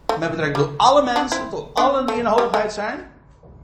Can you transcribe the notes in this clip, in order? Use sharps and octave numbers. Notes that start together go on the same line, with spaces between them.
A3
G3
D4 F#4
C4 E4
B3 D4
A3
G3
A3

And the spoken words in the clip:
Met betrekking tot alle mensen, tot allen die in hoogheid zijn.